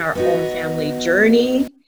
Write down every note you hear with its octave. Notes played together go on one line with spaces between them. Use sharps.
B3 D#4 F#4